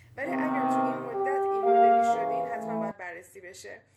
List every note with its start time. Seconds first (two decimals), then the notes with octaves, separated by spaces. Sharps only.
0.24 C3 D#3 B3 C4
1.11 G4
1.63 A#3 F5
2.10 C#3 E3
2.56 E3 A3